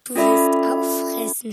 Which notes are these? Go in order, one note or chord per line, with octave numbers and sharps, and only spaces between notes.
C#4 F4 A4 D5 E5 B5